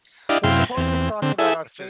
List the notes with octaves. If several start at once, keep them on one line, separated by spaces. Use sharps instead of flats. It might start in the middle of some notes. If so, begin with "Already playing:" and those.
D4 E4 G4 D5 D#5 F5
F#2 C3 E4 F5 G5 C6
E2 C4
D3 C4
E4 G#4 A4 E5